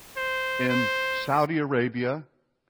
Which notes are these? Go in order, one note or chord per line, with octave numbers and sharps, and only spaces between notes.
C5
C5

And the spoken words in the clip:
in Saudi Arabia,